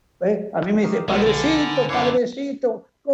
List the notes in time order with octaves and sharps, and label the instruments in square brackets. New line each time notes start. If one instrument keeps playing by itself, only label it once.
[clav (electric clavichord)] D#3 [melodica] G4 F5
[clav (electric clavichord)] B1 F3 [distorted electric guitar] G#3 A3 [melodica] B3 A#4 G#5
[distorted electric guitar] D3
[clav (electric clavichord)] F#2 D3 E3 [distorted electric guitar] G4 C#5 [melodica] D5 F5